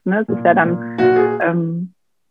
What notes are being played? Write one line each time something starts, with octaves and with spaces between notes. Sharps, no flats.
A#2
A#2
A#2 F#4
G#4